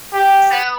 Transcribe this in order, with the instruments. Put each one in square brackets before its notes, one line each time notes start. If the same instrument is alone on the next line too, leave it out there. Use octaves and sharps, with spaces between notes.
[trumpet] G4